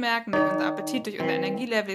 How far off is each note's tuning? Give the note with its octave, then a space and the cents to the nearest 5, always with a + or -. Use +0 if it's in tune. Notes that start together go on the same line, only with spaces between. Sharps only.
D#3 +0 D#4 -20 C#5 +45
E3 -45 C4 +0